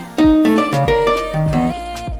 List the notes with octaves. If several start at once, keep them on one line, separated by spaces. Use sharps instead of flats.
D#4
A3
D5
C#3
A#4
D5
D#3
E2